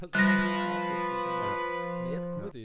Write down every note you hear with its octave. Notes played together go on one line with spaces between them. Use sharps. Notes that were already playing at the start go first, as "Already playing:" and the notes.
F3 G3 B4 F#6 A#6